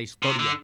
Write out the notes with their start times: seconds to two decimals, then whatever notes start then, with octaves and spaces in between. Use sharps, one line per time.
0.23 C3
0.39 D3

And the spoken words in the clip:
Historia.